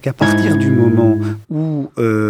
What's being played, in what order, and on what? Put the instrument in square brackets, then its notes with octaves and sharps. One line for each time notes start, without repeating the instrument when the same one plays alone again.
[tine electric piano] G#2 E4 G#6